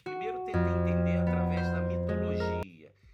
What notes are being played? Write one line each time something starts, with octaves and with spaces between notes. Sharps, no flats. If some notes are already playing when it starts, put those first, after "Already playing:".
F#4
F2
B3
C5
G#3
A#4